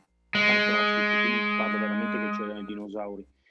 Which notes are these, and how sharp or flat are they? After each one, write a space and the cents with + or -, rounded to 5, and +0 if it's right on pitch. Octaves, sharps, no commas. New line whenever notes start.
G#3 +5